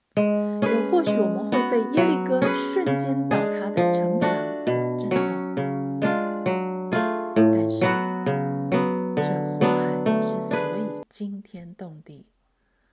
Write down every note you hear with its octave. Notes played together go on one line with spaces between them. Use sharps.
G#3
C#4 G#4 B4
G#3
B3 F#4
F#3
C#4 G#4 B4
C#3
G#3 D4 G#4
F3
A3 D4 F#4
B2
F#3 C#4
C#3
G#3 D4 F4
F#3
A3 F4 G#4
A2
F#3 B3 F#4
C#3
F#3 B3
D3
F#3 B3 D4
A3
D4 G#4 B4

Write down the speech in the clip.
又或许我们会被耶利哥瞬间倒塌的城墙所震动。但是，这呼喊之所以惊天动地，